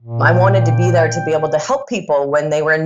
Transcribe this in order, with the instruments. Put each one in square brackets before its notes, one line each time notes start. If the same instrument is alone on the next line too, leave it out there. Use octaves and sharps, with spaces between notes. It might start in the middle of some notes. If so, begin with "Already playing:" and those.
[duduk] A#2
[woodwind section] G5